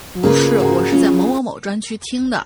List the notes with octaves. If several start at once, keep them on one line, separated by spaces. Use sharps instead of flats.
C#3 A#3 F4 G#4 B4
G#2 F3 A#3 C#4 F#4
F#3 C#4 F4 G#4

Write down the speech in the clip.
不是，我是在某某某专区听的。